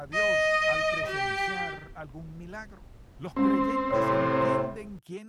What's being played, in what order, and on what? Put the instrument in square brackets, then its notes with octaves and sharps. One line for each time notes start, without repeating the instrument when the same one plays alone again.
[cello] D#5
G4
[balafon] G#3 C#4 [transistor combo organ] C4
[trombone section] A2 C3 [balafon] C#5